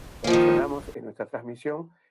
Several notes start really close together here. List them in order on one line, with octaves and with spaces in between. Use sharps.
A#3 F3 D#4 D#3